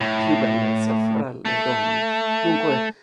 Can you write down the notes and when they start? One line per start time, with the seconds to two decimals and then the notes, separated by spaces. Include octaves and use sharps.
0.01 A2
1.45 A3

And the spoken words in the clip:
più bellezza fra le donne. Dunque